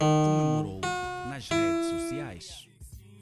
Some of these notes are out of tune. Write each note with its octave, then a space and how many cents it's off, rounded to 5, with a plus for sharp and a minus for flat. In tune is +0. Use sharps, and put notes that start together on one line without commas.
D#3 -25
F#4 -40
E4 +25